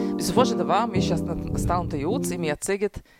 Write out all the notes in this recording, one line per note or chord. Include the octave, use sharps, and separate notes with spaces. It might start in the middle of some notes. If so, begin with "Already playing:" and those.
Already playing: G3 A#3 D4 F4
G3 A#3 F4
E2 E3 G3 D4
A#2 G3 D4 A4
F3 C4 F4 C5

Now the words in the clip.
בסופו של דבר, מי שעשתה לנו את הייעוץ, היא מייצגת